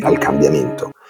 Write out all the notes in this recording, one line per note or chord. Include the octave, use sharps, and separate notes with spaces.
C#3 D4 D#4